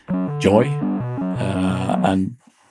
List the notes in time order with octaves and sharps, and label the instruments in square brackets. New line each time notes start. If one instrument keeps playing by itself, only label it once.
[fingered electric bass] F#3 C#4
D3
G3 B3 D4
D3
G3 B3 D4
B2
F#3 C#4
B2
F#3 C#4
B2
F#3 B3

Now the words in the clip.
joy uh, and